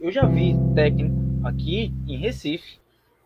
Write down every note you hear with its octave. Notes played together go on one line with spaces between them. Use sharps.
C2 C3 E3 F3